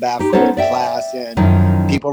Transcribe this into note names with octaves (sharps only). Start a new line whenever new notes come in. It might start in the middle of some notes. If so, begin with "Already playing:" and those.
D#4 G4
B3 C#4 D#4 A4 C5 C#5
D5 E5 G5
F#2 D#3 F3 D#4 E4